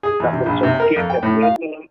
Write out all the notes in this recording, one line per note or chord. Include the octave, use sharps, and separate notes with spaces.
G#4
E2
C3
A#1
C3
A#4
F2
G5
A2
F5